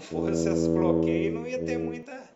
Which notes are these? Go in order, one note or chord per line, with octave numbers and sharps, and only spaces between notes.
E2
E2